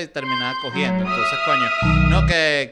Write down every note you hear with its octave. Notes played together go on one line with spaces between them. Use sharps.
C6 G6
F#3
E5 D#6 F6
B1 D#3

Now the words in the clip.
y terminaba cogiendo. Entonces, coño, no, que